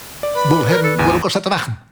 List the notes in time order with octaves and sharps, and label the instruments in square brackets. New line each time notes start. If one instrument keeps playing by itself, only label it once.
[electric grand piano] D5
[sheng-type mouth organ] B4 [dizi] B5
[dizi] A#4
A4
[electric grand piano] A1 E2 [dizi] G#5